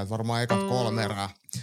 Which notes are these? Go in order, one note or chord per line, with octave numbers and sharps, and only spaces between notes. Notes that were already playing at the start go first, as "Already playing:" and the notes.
G3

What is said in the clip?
Että varmaan ekat kolme erää